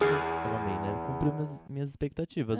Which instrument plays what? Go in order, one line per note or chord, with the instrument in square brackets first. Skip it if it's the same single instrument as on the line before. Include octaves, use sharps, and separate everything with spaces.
[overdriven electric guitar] E2 [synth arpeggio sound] G#4 F6 C7